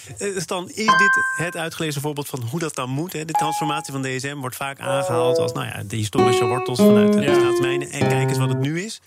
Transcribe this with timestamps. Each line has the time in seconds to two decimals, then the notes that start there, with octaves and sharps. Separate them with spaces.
0.88 C6 G6
3.35 G#5
4.84 F#3
5.10 E3
6.18 F#4
6.79 G#3
7.28 F4
8.01 C3